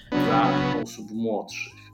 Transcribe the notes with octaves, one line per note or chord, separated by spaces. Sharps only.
C#3 F#3 B3 D4
C#3 F#3 B3 C#4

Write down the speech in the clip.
dla osób młodszych.